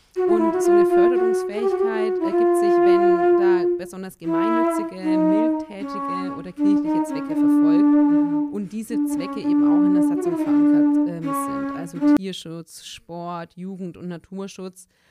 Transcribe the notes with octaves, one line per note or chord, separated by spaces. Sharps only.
F#4
F4
E4
F#4
F4
F4
F#4
G#4
G4
F#4
G4
F#4
E4
F4
E4
D#4
C#4
D4
D#4
C#4
D#4
D4
D4
D4
C#4
D4
F#4
F4
E4
D#4
D4
C#4
C#4
D4